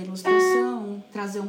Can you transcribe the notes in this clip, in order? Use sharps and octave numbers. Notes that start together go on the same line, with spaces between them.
F#4